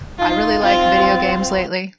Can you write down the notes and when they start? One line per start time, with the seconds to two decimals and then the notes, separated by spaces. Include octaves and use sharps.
0.19 D#4 F4
0.62 C4 F4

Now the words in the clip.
I really like video games lately.